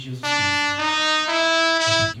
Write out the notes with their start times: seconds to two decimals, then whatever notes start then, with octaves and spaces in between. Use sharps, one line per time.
0.24 D4
0.78 D#4
1.29 E4
1.80 E4